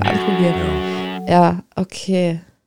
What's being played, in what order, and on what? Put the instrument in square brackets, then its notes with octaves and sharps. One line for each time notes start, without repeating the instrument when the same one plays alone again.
[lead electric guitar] F#2 [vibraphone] F#3 A4 F#5 [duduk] F#4